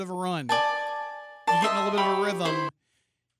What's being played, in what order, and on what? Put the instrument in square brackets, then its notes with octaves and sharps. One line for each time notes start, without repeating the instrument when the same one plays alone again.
[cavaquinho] D5 G#5 A5
D5 A5
D#5 E5 C6
G4 C#5 B5
E4 C5